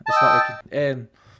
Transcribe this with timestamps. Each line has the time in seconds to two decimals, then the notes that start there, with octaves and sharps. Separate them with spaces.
0.06 A5
0.10 D#5
0.13 E6
0.16 G5